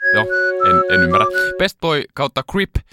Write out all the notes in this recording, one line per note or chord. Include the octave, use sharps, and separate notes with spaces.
F#4 C#5 G#6
F#6
E6
F#6
D6
F#6